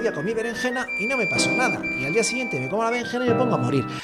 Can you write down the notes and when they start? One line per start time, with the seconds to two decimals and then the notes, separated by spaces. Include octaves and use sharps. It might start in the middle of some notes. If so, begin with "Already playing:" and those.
Already playing: F#3 B3 D#4 G#6
0.39 A6
0.56 A6
0.71 A#6
0.88 D7
1.35 E3 G3 C4 D#4
1.83 D7
2.91 C#7
3.03 G6
3.16 F6
3.27 C3 D#3 G3 A#3 E6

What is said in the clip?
día comí berenjena y no me pasó nada. Y al día siguiente me como la berenjena y me pongo a morir.